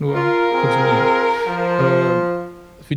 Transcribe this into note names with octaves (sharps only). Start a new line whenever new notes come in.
F4 A#4
C4 F4 G#4
F3